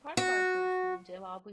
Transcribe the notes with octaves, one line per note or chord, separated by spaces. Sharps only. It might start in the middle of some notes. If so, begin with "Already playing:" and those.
F#4